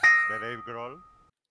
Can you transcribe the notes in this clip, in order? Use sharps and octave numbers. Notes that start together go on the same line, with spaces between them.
D#6 E6 A#6 C7 D7